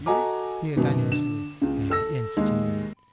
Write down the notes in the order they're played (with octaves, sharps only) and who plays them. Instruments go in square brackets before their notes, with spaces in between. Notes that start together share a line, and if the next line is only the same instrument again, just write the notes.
[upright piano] F#4 A4 D#5 G#5 A#5 D6
F#2 B2 D#3
D3 E7
C#2 C#3
A4 E6 A#6
D#2 G#3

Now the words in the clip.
嗯，第二个单元是，诶，燕子今年。